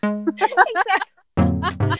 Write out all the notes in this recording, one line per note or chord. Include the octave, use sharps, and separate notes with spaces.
G#3
F2 A2 D3 F#3 A#3 C4
G#2 C3